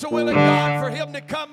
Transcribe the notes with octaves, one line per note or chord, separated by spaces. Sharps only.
A#2
G2 D3